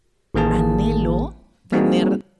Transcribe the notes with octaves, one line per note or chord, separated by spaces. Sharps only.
A1 D#3 A#3 G#4 A5
G3 A#3 C4 D#4 F#4 G#4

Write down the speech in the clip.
anhelo tener